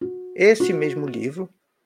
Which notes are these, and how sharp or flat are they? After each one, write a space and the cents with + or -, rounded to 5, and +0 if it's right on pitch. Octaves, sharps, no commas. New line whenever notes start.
F#4 -25
F#4 -25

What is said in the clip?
Esse mesmo livro